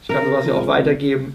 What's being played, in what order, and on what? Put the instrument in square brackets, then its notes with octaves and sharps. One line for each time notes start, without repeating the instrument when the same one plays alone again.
[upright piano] C3 [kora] A#4
[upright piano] F3 G#3 C4
C3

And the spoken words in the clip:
Ich kann sowas ja auch weitergeben.